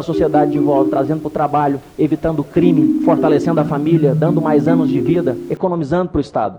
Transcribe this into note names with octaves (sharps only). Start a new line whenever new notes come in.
D#4 G4
D4 F4
D4 F4
D#4 G4
D4
C4 D#4
D#4
A#3 D4
C4 D#4
G4
D4 F4
A#3 D4
D#3
D3 F3
D#3
F3
D#3
A#3 D4
A#3 D4
C4 D#4
F4
G4
D4 F4